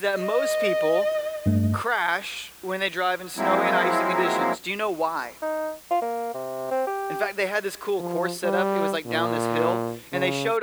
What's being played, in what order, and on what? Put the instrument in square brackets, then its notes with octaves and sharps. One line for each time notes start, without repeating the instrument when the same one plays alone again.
[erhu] D#5
[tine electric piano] G2 A3
[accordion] F3 F#3 G#3 A#3 C4 E4
[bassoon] D#4
F4
A#3
C3
C4
G4
[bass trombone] F3
G3
A#2
C#3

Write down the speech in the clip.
that most people crash when they drive in snowy and icy conditions. Do you know why? In fact, they had this cool course set up. It was like down this hill, and they showed